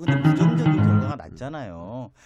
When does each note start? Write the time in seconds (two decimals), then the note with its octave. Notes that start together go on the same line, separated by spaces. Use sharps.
0.08 C#3
0.25 D#3
0.40 E3
0.66 D#3
0.78 G#2